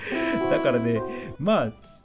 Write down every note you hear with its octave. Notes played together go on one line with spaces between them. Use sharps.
C4 E4
F#4 C5
C4
F#4 C5